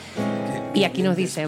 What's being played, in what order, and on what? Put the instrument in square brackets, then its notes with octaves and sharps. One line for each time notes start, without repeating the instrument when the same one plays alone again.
[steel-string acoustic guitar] A#2 D3 E3 G#3 C4 C#4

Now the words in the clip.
¿qué- Y aquí nos dice?